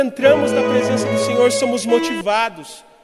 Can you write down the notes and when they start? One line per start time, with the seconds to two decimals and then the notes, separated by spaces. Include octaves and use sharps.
0.20 A2 G#3 B4
0.48 B4
1.05 C#5
1.89 E4